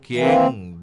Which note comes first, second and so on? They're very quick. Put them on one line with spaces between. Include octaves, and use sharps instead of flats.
E3 A#3 C4